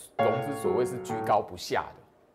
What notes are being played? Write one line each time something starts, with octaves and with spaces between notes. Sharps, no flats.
A2 C#5 F5
F#3
A2